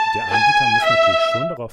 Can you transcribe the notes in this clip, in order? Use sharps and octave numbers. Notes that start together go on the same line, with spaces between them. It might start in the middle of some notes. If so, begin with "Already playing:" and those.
Already playing: A5
G#5
E5